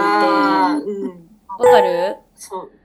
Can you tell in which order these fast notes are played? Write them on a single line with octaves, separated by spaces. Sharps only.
B4 A5 G#5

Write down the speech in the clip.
ああ、うん。わかる？そ